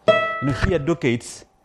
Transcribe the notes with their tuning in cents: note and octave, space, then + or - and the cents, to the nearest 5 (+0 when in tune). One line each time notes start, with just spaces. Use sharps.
E5 -10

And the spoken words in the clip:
You know, he advocates